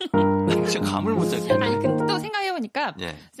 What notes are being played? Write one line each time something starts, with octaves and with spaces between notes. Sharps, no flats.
G2 A#4
F3 G#3
G2
F3 G#3
G#2 C5
A#4
D#3 A#3 C5
A#4